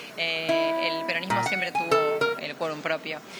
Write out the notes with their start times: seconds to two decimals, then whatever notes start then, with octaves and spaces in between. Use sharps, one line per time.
0.49 E4
1.30 A#2
1.46 F#5
1.75 G#5
1.91 A4
2.21 A#4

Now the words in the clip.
eh, el peronismo siempre tuvo el quórum propio.